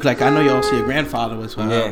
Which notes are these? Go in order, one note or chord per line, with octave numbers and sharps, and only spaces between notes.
G#4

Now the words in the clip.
Like I know you also your grandfather was uh, Yeah.